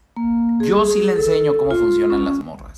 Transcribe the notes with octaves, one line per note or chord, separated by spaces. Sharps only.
A#3
G#4
A4
F4
C#4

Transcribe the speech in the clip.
Yo sí le enseño cómo funcionan las morras.